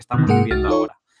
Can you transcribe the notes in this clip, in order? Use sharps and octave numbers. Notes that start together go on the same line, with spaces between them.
B2 D3 D#3
G#2 C3 A#3 G#4 F#5 C#7
C2 F#4 F6 A6
D#4 F4 A4 C#5 C#6